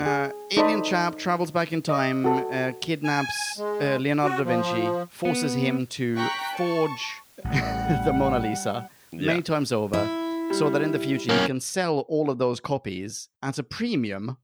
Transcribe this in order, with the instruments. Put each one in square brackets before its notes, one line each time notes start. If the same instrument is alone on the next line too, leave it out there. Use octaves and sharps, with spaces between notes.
[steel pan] G#4 G#5
D#4 A4 C5 D5 D#5 B5
D#5
F#4 A4
[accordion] G#5
G#3
F#4
F3
[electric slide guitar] B3
[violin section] G5 A#5 C#6 F#6 B6
A5 C#6
[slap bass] A1 [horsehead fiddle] G3 F#5
[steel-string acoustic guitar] E4
[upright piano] G3
[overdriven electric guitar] A#3 C#4 [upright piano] A#4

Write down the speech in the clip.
Uh, alien chap travels back in time, uh, kidnaps uh, Leonardo da Vinci, forces him to forge the Mona Lisa Yeah. many times over, so that in the future he can sell all of those copies at a premium